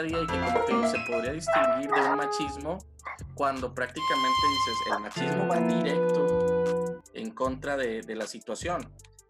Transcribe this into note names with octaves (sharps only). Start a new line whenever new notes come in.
E6
F2
F5
A#4
A#3
E5
D#7
E5
E5
G#4
C6
C#3 F3 A3 B3
A#3 E4
D4 B4